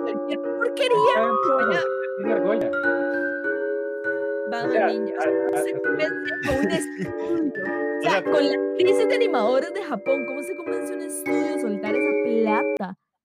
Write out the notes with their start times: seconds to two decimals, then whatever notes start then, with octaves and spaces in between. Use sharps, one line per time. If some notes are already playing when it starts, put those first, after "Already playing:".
Already playing: D4 F4 A#4 C#5 D6
0.44 D4 F4 A#4 C#5
0.88 B5
0.97 C6
1.03 G4 C5 C#6
1.23 D#6
1.43 E6
1.59 F#6
1.63 G4 C5 F6
2.24 D4 F4 A#4 C#5
2.73 F6
2.83 D4 F4 A#4 C#5 F#6
3.14 G6
3.44 E4 G#4 C#5 F#6
4.04 E4 G#4 C#5 F#6
4.64 E4 G4 B4 D5
5.25 E4 G4 B4 D5
5.84 D4 F#4 A#4 F#6
6.04 G#6
6.25 A6
6.45 D4 F#4 A#4 A#6
7.05 D4 F4 A4 D5
7.55 A6
7.65 D4 F4 A4 D5 A#6
8.25 D4 G4 B4 D5
8.85 D4 G4 B4 D5 C7
9.45 F4 A#4 D5
10.06 F4 A#4 D5 D7
10.66 D4 F#4 A#4 D5
11.26 D4 F#4 A#4 D5 C#7
11.86 D#4 G#4 C#5 C#7
11.95 D7
12.05 C#7
12.46 D#4 G#4 C#5 D7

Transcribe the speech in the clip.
Cualquier porquería. Tiene argolla. Batman Ninja. ¿Cómo se convence a un estudio? O sea, con la crisis de animadores de Japón, ¿cómo se convence un estudio a soltar esa plata?